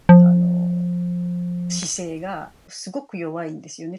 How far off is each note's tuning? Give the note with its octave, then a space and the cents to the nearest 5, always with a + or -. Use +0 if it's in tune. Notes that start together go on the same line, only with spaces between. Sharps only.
F3 +15